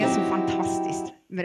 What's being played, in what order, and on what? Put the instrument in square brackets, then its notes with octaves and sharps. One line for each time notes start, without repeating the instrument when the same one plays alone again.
[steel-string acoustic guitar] F#3 C4 D#4 E4 F#4 G4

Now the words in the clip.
är så fantastiskt med